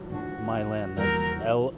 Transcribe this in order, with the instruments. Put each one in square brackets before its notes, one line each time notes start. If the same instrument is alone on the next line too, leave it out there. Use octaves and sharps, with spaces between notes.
[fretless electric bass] D#1 G#2 D4 [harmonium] F#4
[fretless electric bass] E2 [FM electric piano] E3 G3 A#3 [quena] A#4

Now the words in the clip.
Milan. That's L